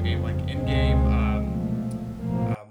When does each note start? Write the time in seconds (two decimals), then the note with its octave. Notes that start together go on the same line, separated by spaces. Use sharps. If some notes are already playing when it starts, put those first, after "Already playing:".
Already playing: G1 F2 C#3 F3
0.53 C#2 B2 G#3 C4
1.36 B1 A#2 F3 A3
2.18 B1 A2 F3 A#3